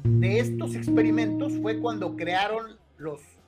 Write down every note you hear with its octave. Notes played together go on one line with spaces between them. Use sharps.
A#2
D#4